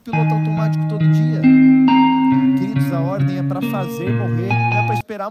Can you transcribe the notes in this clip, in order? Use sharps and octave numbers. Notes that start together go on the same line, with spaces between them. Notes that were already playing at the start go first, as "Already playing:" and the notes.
D#3 G#5
D#3
D#3
C4
C4 A#5
C#3
C#3
C#3
A#3
A#2
A#2 G#5
G#5